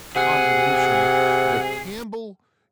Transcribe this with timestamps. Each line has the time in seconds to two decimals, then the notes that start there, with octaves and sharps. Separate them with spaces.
0.16 C3 G#4 F#5